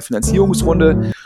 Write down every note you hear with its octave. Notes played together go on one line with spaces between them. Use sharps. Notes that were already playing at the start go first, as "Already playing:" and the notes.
C#2 A3
B1 A2 F#3
A2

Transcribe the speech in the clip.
Finanzierungsrunde